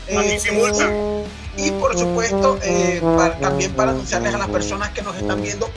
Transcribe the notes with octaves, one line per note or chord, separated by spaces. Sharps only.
G#3
G#3
G3
F3
G3
F3
E3
C#3
C3
A#2
G#2
G#2